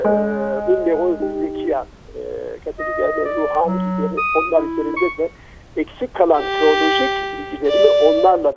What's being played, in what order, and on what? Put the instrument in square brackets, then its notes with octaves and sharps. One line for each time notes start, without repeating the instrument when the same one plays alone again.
[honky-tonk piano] G#3
[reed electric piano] D#4 G4
[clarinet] D#5
D5
F#3
D#6
E4
C#6
[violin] G4
D5